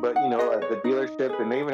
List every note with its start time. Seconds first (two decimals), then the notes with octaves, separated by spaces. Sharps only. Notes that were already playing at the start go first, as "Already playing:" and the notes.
Already playing: D#4
0.16 F#5
0.38 G#4 B4 D#5
0.62 C#5
0.84 D#4 D#5
1.29 G#4 B4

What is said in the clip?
but you know, uh, the dealership, and they even